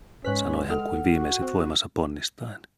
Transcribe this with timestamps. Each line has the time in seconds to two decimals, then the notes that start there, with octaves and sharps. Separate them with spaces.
0.25 G#2 G#3 C#4 B4 F#6 B6
0.70 A4 F#5 F6
1.07 F#4
1.42 C4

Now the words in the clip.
sanoi hän kuin viimeiset voimassa ponnistaen,